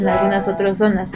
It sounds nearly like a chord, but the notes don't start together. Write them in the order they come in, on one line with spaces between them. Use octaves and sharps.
B4 E5 G#5 G5